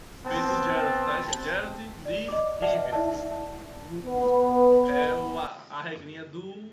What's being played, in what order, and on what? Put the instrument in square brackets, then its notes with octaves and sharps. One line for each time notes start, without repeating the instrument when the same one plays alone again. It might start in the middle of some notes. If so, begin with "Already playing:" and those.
[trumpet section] B3 C4 A5
[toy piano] D5
D#5 B5 D6
B4 D5 E5 F#5 A5
E4 E5 F#5 A5
[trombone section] B3